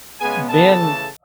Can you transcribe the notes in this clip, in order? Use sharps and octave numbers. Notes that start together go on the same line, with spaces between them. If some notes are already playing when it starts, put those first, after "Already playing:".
C#3 G#3 B3 G#4 G#5
C#3 E3 B3 A4 A5
C#3 E3 A3